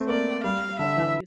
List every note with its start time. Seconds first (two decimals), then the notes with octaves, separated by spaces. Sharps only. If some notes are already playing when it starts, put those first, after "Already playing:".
Already playing: A3 C4
0.09 A#3 D5
0.44 G3 F5
0.79 D3 E5
0.97 E3